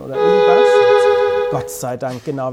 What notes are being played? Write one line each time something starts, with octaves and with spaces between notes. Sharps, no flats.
G#4 B4